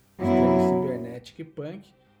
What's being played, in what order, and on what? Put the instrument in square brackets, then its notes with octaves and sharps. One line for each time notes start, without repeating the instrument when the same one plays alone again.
[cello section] F#2 E3 B3 E4 [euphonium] F#3